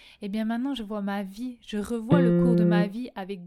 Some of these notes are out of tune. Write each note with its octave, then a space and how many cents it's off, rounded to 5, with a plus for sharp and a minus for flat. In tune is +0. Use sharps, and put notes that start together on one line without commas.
F3 -10